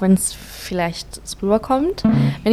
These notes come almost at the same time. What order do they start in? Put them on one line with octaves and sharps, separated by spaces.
A3 B3 C#3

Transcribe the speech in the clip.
wenn es vielleicht rüberkommt, wenn